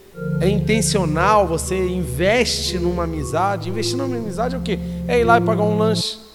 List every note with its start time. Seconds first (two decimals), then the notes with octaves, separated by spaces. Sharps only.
0.15 D2 D3 F3 A#4
0.65 C5
1.15 D2 C3 E3 B4
1.66 F#4
2.16 D2 C#3 E3
2.66 F4
3.16 A2 E3 F#4
3.66 F4
4.16 D2 C3 F3
5.16 A2 F3 F4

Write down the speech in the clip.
é intencional, você investe numa amizade. Investir numa amizade é o quê? É ir lá e pagar um lanche,